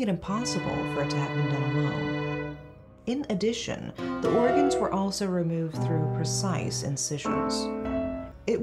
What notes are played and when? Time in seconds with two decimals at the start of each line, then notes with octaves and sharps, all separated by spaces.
0.23 D3 B4
3.98 F3 C4
4.25 E3
4.44 F#4 B4 F5
5.74 B2 G3
7.24 A3 C4 D4 C#6 E6
7.85 F2 E5